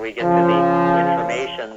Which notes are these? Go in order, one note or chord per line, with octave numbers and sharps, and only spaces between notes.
C#3 F3